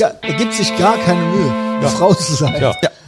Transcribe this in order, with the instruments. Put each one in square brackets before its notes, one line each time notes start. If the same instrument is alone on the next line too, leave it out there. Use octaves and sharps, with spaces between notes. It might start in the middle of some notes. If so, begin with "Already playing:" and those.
[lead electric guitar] A3
[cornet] C5
[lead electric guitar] F#5